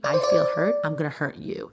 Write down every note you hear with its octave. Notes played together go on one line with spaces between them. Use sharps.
D5
C5
D5